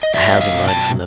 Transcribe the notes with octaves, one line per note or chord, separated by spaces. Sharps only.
D#5
F#3 D5 E5
D#5 F5
B2
G5 A5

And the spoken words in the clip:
a, housing loan from the